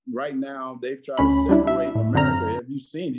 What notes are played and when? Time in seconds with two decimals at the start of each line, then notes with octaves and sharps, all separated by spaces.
1.17 D2 C#4 B5
1.49 G3 D4 E4
1.67 E5
1.95 A2
2.14 F#2 D3 C4 A#5 F6